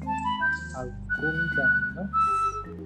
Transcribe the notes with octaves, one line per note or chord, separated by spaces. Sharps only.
A5
B5
G6
F#6
E6